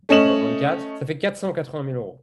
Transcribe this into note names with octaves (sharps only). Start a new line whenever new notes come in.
A3 C#4 D#5 E7 F#7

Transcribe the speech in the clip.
24, ça fait 480 000 euros.